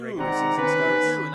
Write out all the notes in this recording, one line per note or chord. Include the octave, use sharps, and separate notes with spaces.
D#3 G#3 C4 D5 F#5 A#5
D#3 B3 C#4 B4